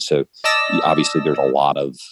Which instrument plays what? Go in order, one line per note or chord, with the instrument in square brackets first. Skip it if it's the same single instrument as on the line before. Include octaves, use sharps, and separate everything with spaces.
[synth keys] D5 D#5 A5 E6 A#6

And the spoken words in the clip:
So obviously there's a lot of